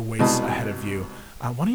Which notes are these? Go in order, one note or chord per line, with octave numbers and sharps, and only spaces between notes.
C2 G#2 B2 D#5 A5 D#6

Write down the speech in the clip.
wastes ahead of you. Uh, why don't